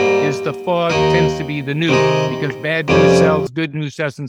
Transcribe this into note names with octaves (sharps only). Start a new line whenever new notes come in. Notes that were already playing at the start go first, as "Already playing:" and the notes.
Already playing: G#2 G3 A#3
D#2 D#3 A#3 D#4
C3 D#3 G#3 D#4
F2 C3 G3 C#4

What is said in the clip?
is the fog tends to be the new because bad news sells, good news doesn't